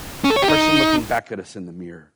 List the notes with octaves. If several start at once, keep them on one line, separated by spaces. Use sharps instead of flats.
C#4
A4
C#5
G4
D#4